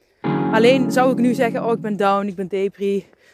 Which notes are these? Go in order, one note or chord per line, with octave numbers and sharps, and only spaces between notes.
D3 E3 F#3 A#3 C#4 G#4